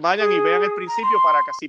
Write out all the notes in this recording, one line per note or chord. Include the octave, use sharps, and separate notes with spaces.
G#4
A#5
C6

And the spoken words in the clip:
vayan y vean el principio para que así